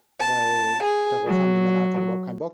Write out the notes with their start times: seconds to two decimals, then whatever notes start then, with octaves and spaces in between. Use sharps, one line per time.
0.21 A5
0.83 G#4
1.26 F#3